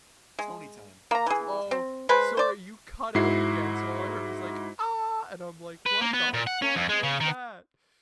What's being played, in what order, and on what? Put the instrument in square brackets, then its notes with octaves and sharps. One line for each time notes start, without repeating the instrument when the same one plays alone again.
[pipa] G#3
A#3 A#5
E3 G#4
C4
G#3 B4 C5
C5 D5
[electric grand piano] G#2 E4 F#4 C7
[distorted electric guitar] B4
A#3
B3
A#2
F#5
C#4
F2
G#3
C#3
D#3